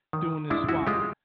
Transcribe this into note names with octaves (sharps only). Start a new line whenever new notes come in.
D#3
G#3 D4 E4
E4 F#4
G#3 F4 G4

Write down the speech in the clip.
doing this swap